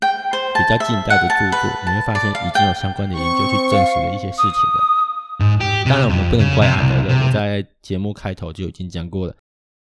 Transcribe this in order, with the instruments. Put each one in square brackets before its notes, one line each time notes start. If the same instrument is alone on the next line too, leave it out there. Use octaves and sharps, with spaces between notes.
[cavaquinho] G5
C5
A5
E5
F#5
A5
B4
A5
D5
F5
G5
[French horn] C4 [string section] C#6
[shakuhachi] F5
[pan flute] D#6
[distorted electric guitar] G#2
G4
C3
F2
C#3
C3
C2
C3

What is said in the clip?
比较近代的著作，你会发现已经有相关的研究去证实了一些事情的。当然，我们不能怪阿德勒，我在节目开头就已经讲过了，